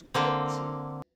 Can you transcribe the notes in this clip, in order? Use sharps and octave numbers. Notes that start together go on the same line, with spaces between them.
D3 A#3 C4